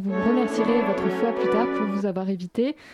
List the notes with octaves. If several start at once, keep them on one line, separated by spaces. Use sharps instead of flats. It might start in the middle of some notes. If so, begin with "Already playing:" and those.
D3 A3 C#4 A4 C#5
E3 B3 D4 A4 C#5
F#3 A3 C#4
F#3 C#4 B4 D5